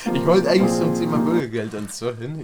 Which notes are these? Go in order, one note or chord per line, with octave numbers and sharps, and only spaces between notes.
C3 F3 A#3 F4
A#2 F3 C4 F4 G#4
A#2 G3 A#3 D#4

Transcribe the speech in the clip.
Ich wollte eigentlich zum Thema Bürgergeld und so hin.